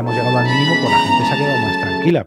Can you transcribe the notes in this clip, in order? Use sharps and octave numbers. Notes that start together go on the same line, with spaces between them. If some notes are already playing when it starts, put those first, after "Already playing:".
Already playing: F#3 A3 C4 D#4
B2 A5
F#3 A3 C4 D#4
C#3 B5
E3 G#3 B3
C#3 A#5
E3 G#3 B3
D2 A5
C#3 F#3 A3
D2
C#3 F#3 A3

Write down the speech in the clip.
hemos llegado al mínimo, pues la gente se ha quedado más tranquila.